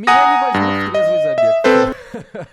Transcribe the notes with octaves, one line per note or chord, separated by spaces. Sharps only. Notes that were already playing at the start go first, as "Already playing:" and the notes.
F#5 G#5 A#5 D#6 A#6
G2
D#5
E5
C4 A4 B4 C5